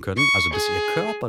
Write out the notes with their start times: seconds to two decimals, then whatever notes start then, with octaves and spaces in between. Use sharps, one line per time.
0.17 C#6
0.53 G#4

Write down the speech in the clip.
können, also bis ihr Körper